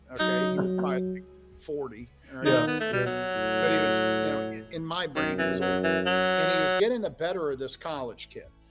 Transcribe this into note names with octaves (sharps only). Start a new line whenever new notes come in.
F#3 D#4
D#3 D#4
B3
A3
B2 G3
F#3
A2
F#2 D#3
E3
F#3
E3
F#3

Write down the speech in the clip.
Okay. He was probably 40. Right? Yeah. Yeah. But he was, you know, in my brain, he was older and he was getting the better of this college kid.